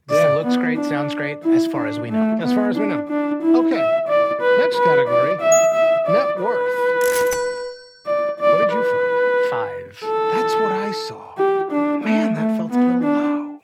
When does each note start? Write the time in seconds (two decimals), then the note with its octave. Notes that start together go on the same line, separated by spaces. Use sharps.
0.10 D5
0.43 B3
0.77 D4
1.44 E4
1.77 D4
2.09 A3
2.43 B3
2.76 D4
3.09 D4
3.42 E4
3.75 E5
4.09 D5
4.41 B4
4.75 B4
5.08 D5
5.41 E5
5.74 E5
6.07 D5
6.41 B4
8.06 D5
8.40 D5
8.73 B4
10.05 A4
11.38 G4
11.72 D4
12.05 A3
12.37 A3
12.71 B3
13.04 D4